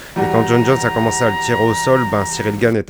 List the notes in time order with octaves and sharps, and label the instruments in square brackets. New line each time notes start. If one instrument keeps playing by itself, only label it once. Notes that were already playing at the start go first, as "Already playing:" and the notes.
[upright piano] E2 G3 F#4 [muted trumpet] A#5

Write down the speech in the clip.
Et quand John Jones a commencé à le tirer au sol, ben Cyril Gann est